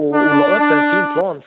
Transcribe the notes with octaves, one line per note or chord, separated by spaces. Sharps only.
D4
D4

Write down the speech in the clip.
och, och la upp en fin plan